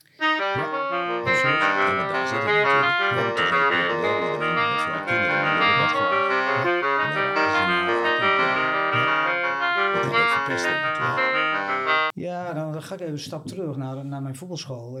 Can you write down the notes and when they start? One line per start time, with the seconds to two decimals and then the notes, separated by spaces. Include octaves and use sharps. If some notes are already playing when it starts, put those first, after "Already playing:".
0.21 D#4
0.39 G3
0.56 D#3
0.73 C#4
0.91 F3
1.07 A#2
1.26 C4
1.43 D#3
1.60 G2
1.77 C3
1.95 G3
2.12 C3
2.30 C#3
2.47 G#3
2.64 C#3
2.82 F4
2.99 G3
3.17 A#2
3.35 F2
3.51 C#3
3.69 F2
3.87 A#2
4.03 G#3
4.21 A#2
4.39 D#3
4.55 A#3
4.73 D#3
4.91 G2
5.07 F3
5.25 G2
5.43 D#3
5.61 A#3
5.78 D#3
5.94 C#4
6.12 G3
6.30 C3
6.47 C#3
6.64 F3
6.81 C#3
6.98 D#4
7.16 G3
7.34 D#3
7.52 F4
7.68 F3
7.86 A#2
8.03 D#4
8.21 G3
8.39 C3
8.55 D#3
8.73 G3
8.91 D#3
9.07 C#3
9.25 F3
9.42 C#3
9.59 F4
9.77 G3
9.94 A#2
10.11 A#3
10.29 C#3
10.47 F2
10.64 D#4
10.81 D#3
10.99 D#2
11.17 C4
11.34 D#3
11.51 G2
11.68 C3
11.86 D#3